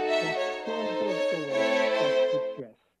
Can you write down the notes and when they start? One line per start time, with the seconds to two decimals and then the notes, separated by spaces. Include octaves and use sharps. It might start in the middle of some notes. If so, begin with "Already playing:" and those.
Already playing: A3 D#4 F#4 A4
0.08 E5
0.36 C#5
0.64 D#4 A4 C5
1.07 C#5
1.50 A3 C4 E4 A4 C#5
1.92 C5